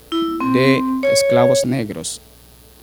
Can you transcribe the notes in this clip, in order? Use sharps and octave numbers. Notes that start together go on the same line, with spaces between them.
E4
C4
C#5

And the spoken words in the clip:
de esclavos negros.